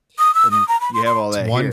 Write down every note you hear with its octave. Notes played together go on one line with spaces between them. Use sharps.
D#6
E6
D#6
A#5
B5
C6
C6